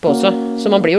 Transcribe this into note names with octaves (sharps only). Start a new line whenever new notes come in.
A#3 C#4 F#4